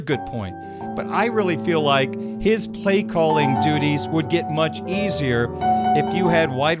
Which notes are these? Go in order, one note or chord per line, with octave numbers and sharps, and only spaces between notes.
F#2 G5
F#2
E3
G3
A2 G5
G3
G3
A2
A2
G3
G3
A2
A2
A2
E3
G3
A2
G3
G3
A5
A2 G5
G2 F#5
F#3
F#3
G2
A2
A2
E3
G3
C5
E2 D5
E2
D3
F#3
A2 F#5
G3
F#5
G3
G5
A2
A5
G2 G5
G2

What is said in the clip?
good point. But I really feel like his play calling duties would get much easier if you had wide